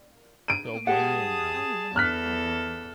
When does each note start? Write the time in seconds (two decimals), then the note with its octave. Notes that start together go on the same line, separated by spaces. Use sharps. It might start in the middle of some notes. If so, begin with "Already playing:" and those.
0.48 D7 D#7
0.87 G4 G#4 F#5 A5 D#6
1.96 E2 A4 F6 F#6 B6